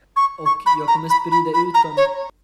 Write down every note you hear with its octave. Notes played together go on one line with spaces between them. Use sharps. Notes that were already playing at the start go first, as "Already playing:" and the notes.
C#6
C#6
B5
A#5
B5
B5
B5
A#5
C#5